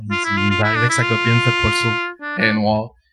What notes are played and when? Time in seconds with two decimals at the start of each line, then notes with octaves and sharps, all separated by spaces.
0.11 F4
0.25 E4
0.37 F4
0.50 F4
0.63 E4
0.77 D4
0.90 E4
1.03 F4
2.21 D4
2.39 D4